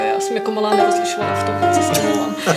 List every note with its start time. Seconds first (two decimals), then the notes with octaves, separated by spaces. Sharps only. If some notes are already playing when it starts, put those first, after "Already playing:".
Already playing: G4
0.72 G4
0.80 F4
1.21 G2 D3
1.62 F4
1.76 D#4
1.90 D4
2.03 D#4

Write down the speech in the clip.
já jsem jako malá nerozlišovala v tom moc, se omlouvám.